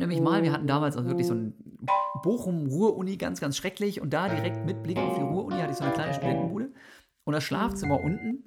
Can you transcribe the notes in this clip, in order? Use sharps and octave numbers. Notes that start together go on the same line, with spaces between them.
E3
D3
F3
D5 G5 B5 C6
A2 A#4 E5 G5
F#3 G#3 A#3 C4 F4
F4 F#4 D5
E4 G4 B4 D5 F5
C#3 D#5
C#3 E3 G3
G3
F#1
F2 F#5 C7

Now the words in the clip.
nämlich mal, wir hatten damals also wirklich so ein Bochum-Ruhr-Uni, ganz, ganz schrecklich. Und da direkt mit Blick auf die Ruhr-Uni hatte ich so eine kleine Studentenbude. Und das Schlafzimmer unten,